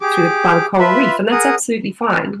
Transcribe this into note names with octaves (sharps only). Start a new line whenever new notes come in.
G4 G#4 D6
F4 B4 E5 B5
G#4 A#4 F#5 D#6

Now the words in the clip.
through the, by the coral reef, and that's absolutely fine.